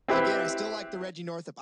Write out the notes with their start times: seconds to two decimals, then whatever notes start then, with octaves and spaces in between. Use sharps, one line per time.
0.08 C4 E4 G4 B4